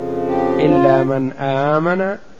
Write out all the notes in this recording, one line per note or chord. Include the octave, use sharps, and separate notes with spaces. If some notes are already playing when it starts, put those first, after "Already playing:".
Already playing: F2 C#3 F3
G4
F4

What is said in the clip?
إلا من آمن